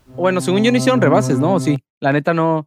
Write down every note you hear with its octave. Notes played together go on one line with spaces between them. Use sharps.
C3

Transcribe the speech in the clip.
bueno, según yo no hicieron rebases, ¿no? Sí, la neta no.